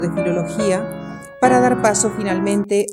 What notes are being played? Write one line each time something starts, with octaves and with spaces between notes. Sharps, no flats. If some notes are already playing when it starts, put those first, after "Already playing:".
Already playing: C#2 C#3 E3
D5
C#5
C#2 B2 F#3 F#4
E4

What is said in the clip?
de Filología, para dar paso finalmente